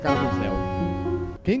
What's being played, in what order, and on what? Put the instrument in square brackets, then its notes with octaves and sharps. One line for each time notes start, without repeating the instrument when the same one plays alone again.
[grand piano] F#2 [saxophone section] C#4
[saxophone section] B3
C#4
[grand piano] F#2
F#2
F3
F4